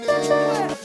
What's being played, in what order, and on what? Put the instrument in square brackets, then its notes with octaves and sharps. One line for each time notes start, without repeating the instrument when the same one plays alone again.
[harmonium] D3 A3 D#4 F#4 [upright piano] D5
[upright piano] D5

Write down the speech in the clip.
it.